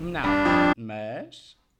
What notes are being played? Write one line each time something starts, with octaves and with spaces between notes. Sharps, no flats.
G2 G3 D4
F2 F3